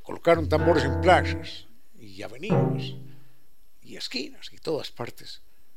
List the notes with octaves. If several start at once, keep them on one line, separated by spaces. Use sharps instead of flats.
F2
D#3 E3 D4
F2
C3 D#3 F#3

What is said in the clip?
Colocaron tambores en plazas y avenidas y esquinas y todas partes.